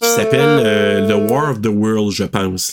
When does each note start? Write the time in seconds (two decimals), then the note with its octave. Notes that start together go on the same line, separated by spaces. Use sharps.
0.02 A#3
0.20 A3
0.40 A#3
0.58 A3